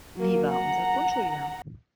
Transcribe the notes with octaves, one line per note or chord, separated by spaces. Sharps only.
F#3 A#3
F#5 A#5